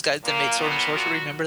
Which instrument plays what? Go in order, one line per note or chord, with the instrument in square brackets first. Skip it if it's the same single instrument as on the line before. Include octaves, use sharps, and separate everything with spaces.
[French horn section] A#2 A#3
B3
F#4